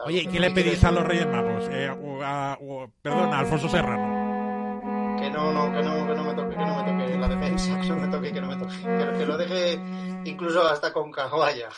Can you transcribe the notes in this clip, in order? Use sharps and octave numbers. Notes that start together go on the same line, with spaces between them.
F#3
F#3 A#3
G#3 B3
F#3 A#3
G#3 B3
G#3 B3
F#3 A#3
F3 G#3
F#3
F#3
F#3
F#3 A#3
F#3
F#3